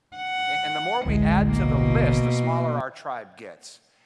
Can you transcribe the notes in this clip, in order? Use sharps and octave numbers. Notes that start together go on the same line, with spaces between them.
F#5
D1 A1 D2 G#3
B2 A#3